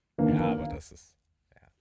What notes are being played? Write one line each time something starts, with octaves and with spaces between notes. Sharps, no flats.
D#2 D3 A#3
A#3